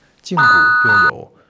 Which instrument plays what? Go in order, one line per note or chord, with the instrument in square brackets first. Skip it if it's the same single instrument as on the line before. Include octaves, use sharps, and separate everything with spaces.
[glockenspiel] A#5 D#6 F#6
A#5 D#6 F#6